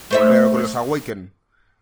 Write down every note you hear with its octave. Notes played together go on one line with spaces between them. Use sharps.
A3 C5 E5